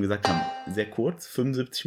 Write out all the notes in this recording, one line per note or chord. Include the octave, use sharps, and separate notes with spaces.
C4